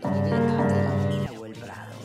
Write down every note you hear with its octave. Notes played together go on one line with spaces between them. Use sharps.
G2 C#3
A#3
G2
G2